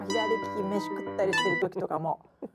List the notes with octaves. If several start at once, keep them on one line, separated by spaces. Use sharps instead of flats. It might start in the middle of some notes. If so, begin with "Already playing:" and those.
Already playing: G2
D#4 B5
G3
G2
E3
D#4
G3
G2
E3
A5
B3 B5